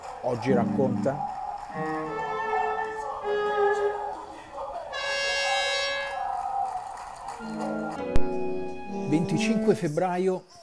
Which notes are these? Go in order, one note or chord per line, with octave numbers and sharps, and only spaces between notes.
A2 D3 G3
D#3
A4
G#4
C5 C#5
E3 A3 D#4 F6
F#2 E3 B3 C#4 G#5
A#2 E3 G3
A3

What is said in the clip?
oggi racconta 25 febbraio